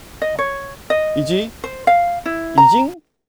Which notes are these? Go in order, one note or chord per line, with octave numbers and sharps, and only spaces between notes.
D#5
C#5
D#5
C5
F5
E4
A#5